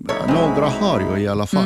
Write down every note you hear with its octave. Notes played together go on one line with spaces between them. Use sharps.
D#4 E4 A4 C#5 B5
B1 F#3 G#3 C4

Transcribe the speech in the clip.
ja, några har jag i alla fall.